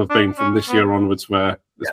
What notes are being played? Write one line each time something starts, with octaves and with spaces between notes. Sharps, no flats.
D4
C#4
B3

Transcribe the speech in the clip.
have been from this year onwards where it's Yeah.